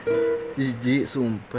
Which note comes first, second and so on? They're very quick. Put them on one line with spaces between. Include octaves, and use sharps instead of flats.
A#4 E4 B4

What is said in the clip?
Jijik sumpah.